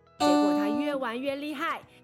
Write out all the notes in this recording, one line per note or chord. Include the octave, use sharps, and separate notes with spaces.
D4 F#5